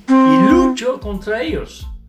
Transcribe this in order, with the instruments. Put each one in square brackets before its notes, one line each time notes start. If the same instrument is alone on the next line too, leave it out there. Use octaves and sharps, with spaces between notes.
[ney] C4